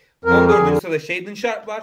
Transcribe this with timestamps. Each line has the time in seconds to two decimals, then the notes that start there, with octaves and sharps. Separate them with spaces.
0.25 F2 A#4
0.48 G#4
0.59 D3